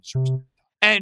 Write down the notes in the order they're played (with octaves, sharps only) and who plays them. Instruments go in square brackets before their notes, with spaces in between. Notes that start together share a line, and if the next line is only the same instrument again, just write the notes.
[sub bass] C3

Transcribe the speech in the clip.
deserves. To be retired.